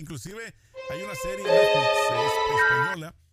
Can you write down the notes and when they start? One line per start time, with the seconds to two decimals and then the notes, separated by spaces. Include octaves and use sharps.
0.78 C5
1.45 G#4 C5 C#5 D#5 A5
2.15 A4 B5
2.57 F6 G6 A#6